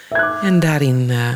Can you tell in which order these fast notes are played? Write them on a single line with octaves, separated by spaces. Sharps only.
E5 G#6 F#6 D6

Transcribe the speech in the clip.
En daarin eh,